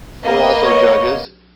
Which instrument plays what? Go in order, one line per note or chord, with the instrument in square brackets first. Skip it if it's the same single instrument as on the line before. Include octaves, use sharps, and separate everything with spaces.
[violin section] A#3 B3 D#5
[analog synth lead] C#5